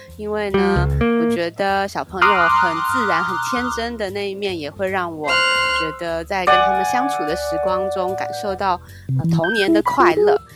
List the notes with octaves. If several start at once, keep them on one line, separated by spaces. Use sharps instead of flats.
G3
C#2
A#3
A#5 C6 D6 D#6 F6 F#6
C5 C6 F6 F#6
D5 F#5 G#5
C3
E3
G6
E4
B5
F4
G#4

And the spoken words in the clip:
因为呢，我觉得小朋友很自然、很天真的那一面，也会让我觉得在跟他们相处的时光中，感受到呃童年的快乐。